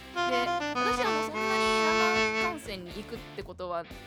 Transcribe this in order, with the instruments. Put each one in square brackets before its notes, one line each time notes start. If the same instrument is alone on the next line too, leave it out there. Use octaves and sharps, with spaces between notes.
[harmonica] F4
F4
F4
D4
B3
B3
A3
A3